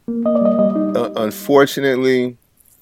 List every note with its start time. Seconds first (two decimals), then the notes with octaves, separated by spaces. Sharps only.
0.08 A#3
0.26 A#3 D#5
0.35 D5
0.42 G3 D#5
0.59 G3 D#5
0.76 D#4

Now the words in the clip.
uh, unfortunately,